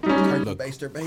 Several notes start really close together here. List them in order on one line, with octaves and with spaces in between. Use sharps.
D#4 G3 C#4